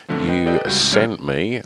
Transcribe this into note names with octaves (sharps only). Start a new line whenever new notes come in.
F#2 B2 D3 F3 A3 C4
B4 D#5 G5
G4 A4 B4 D5 D#5 G5
C#2 G3 F#4 G6
C#2 A2
C2 D3 G3 C#5 F6 C7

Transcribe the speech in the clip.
You sent me.